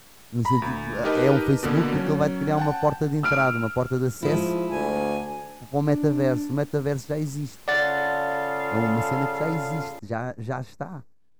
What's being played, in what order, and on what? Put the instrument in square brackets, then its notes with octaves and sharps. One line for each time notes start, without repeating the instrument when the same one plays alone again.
[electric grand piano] A#5 B5
D2
D#4 G4 A#4 B4 D#5 A5
B2 D3 A#3 B3
F#3 C#4
F#5 G5 A5
[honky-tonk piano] E6 F6 D7
[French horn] F3 [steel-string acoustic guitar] G#3 E4
[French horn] D2 [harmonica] G#5
[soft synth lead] D4
[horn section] C#3 F4 A4 [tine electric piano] D5 F#5 A6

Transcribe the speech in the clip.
no sentido de- é um Facebook porque ele vai te criar uma porta de entrada, uma porta de acesso para o metaverso. O metaverso já existe. É uma cena que já existe, já, já está.